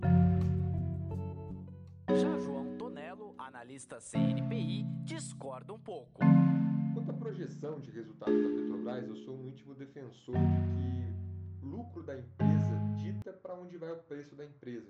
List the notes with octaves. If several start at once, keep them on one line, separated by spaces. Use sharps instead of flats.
F#2 C#3 F3
F#3 B3 D#4 G#4 C#5
C3 E3 A3 C#4
D3 F3 A3 C4
A3 D4 F4 G#4
F#2 D#3 F#3 A#3
G#2 D#3 G#3